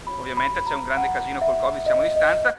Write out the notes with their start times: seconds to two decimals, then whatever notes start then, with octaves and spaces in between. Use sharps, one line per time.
0.06 F#4 C#5 B5
0.37 B5
0.67 A#5
0.97 F#5
1.41 E5
1.86 D#5
2.16 D#5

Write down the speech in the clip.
ovviamente c'è un grande casino col Covid, siamo a distanza.